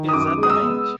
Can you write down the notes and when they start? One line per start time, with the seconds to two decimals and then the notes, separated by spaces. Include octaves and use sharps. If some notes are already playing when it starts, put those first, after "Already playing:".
Already playing: D#3
0.09 D#6
0.13 F#2 D6
0.38 G#3
0.43 D#6
0.50 E6
0.61 B3